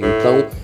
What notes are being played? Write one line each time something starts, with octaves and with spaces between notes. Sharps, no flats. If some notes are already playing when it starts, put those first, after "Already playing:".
A2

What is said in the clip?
Então,